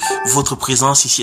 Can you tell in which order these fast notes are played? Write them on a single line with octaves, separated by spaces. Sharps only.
A5 G5 G4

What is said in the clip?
votre présence ici?